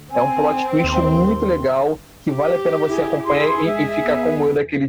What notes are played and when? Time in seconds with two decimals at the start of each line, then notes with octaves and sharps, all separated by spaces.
0.11 C4 G#5
0.84 D#2 C6
2.29 G4
2.87 E4 G#4
3.25 E4 G#4 C6
3.65 G#3 E5
4.04 B3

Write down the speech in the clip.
é um plot twist muito legal que vale a pena você acompanhar e, e ficar como eu daquele